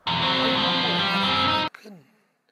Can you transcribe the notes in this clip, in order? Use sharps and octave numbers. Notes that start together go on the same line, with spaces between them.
B1 E2
F#3 C4
G2 F3
G3
F#2 C4
D#4